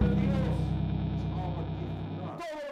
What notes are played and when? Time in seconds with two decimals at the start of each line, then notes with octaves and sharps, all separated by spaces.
0.01 C2 G2 D#3 E3 G3